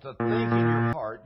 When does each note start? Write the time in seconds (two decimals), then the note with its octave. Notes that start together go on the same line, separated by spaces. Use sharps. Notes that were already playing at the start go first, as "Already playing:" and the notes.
0.20 A#2
0.52 A#2